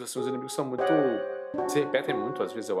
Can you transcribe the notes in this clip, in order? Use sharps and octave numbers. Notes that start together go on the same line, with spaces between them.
G#4
G4 C5 C#5 D#5 F#5
D4 F#4
F#4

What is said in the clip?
assim, os inimigos são muito... se repetem muito, às vezes, eu